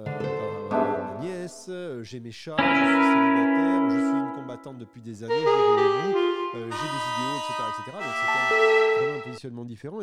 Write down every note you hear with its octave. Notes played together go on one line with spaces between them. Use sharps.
D3
A4 C5
G#2 B3 D4 E5
C#4 E4 A#4 B4
A#4
G#4
G4
F4
D#4 B5 D#6
A#3 G4 E5
A5
A4